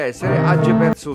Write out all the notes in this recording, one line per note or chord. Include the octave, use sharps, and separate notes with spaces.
C3 D#3
D#3 A3